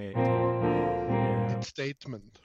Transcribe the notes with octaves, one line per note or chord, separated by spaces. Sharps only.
A#2 F3 A#3 C4
D2 D3 F3 A#3
A#2 G3 A#3 C4